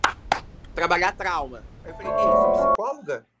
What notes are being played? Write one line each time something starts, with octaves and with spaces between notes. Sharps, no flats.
A5
D3 A3 C5 C#5
G#2 F#3 G3 B3
A#2 E5
B2 F3 C#4 F#4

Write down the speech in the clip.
trabalhar trauma. Aí eu falei: que isso? Psicóloga?